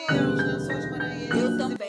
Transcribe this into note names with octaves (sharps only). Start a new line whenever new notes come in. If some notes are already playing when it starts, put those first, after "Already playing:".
E1 D2 C#3 G3 B3 F#6
G6
A#6
G6
A#1 A#2 F#3 A#3 F#6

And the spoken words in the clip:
ir aos Lençóis Maranhenses Eu e também.